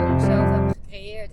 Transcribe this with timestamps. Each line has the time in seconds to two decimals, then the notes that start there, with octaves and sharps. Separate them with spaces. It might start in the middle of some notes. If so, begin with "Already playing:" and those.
Already playing: F2 C5
0.09 C3
0.23 G3
0.39 F2